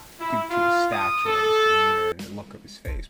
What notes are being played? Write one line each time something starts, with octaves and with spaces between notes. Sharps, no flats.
E4
F4
D#6
A4